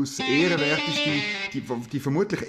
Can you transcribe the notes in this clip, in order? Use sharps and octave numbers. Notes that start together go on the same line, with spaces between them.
C4
C#4
C#4
D4
D4
G3
G#3
G3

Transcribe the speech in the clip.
das ehrenwerteste, die, die vermutlich